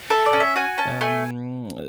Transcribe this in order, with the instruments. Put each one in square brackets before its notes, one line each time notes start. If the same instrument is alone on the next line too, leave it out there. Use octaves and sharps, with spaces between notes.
[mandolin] A4 E5
D5
C#4
E5
F#4 G#5
C#4 A5
A3 G#5